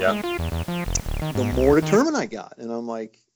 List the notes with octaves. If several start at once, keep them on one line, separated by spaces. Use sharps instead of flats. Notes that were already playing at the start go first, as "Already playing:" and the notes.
G#3
F4
E2
E2
F3
F1
D1
D#3
G#2
C2
D#3